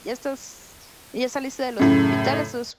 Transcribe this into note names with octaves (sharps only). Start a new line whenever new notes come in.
F#2 A2 C#3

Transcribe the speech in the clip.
ya estás, ya saliste del hospital, eso es